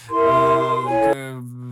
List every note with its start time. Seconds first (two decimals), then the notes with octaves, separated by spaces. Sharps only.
0.08 E4 G4 A#4 C6
0.85 E4 A4 C#5 G#5